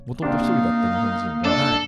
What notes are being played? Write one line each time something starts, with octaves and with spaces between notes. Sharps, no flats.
C3 A#3 D4 D#4 F5
D4 A4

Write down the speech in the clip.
もともと一人だった日本人が、はい。